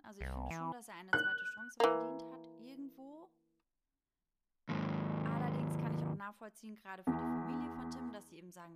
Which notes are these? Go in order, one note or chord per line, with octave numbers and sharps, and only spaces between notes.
C2
E3
F#6
E3 A#3
D#2 G#2
E2